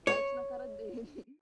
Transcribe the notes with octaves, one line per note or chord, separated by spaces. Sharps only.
C#5